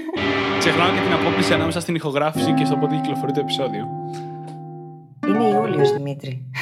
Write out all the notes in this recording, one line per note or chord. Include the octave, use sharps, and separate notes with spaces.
F#2 G3
D#3 C4 C#4 F4 C#5
D4
F#5
C#5
F#4
G#4